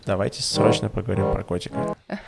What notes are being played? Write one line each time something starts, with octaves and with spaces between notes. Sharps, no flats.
G#2 D#3 G3
G#2 D#3 G3
E3 G#3 C#4